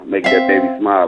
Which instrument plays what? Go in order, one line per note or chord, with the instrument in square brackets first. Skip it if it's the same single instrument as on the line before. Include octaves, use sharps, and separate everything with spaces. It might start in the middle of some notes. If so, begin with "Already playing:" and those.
[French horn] C4 [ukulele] E5 F5